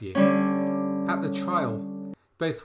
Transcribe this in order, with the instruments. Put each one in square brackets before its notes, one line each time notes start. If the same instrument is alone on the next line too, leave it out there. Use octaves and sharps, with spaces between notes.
[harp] D3 G3 C#4